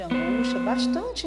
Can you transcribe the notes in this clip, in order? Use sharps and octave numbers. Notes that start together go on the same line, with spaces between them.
B3 C5